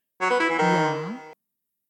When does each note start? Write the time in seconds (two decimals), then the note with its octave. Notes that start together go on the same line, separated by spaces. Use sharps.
0.21 F#3
0.30 B3
0.40 E4
0.49 E3
0.59 D#3